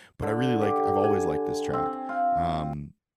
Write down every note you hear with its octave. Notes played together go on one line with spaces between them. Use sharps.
D3
G4
G#5
C4
F4